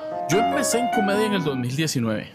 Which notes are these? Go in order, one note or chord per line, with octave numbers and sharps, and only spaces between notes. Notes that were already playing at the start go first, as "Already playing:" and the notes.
Already playing: D#4
F3
F#2 F5
D#4 C#5
F3 F5
F#2 F#5
B3
F#2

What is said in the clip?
Yo empecé en comedia en el 2019.